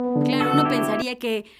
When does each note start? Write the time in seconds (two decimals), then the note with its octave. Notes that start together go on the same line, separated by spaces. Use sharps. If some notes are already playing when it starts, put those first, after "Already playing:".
Already playing: B3
0.15 D3
0.41 F#4 A4
0.53 D3
0.65 E4 G4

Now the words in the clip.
Claro, uno pensaría que